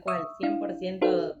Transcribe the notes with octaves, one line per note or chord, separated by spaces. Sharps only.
E5 C#6 D#6 E6
D4 E4 F5
D#4 F#4 A4 B4 C5 F5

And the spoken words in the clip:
cual, 100%